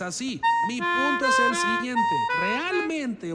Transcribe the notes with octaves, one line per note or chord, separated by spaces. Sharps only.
A#5
F4
C5
F4
A#5
B4
G#4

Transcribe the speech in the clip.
así. Mi punto es el siguiente. Realmente